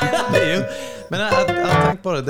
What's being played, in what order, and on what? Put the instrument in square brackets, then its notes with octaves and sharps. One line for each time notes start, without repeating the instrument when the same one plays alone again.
[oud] B3
B4 D5 D#5
C5
F4
E2 D3 E3